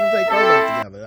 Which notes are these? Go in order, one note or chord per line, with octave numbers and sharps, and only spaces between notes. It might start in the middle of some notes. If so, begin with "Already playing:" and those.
Already playing: E5
C4 E4 G4 A4